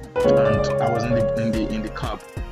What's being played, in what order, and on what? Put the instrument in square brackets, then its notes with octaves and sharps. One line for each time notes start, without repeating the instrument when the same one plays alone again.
[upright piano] B4
C#3 G#3 C#4 F4 C#5
D5
D5
C#5
F5
D5
C#5